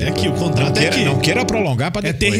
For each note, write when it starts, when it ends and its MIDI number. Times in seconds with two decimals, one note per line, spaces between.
0.07 1.63 43
0.07 1.63 54
0.07 1.63 62
0.07 1.63 63
0.07 1.63 66
0.07 1.63 68